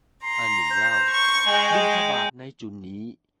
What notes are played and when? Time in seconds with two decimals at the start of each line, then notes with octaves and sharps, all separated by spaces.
0.23 A#5 C6
0.70 C5
1.11 C#6
1.48 G#3 G5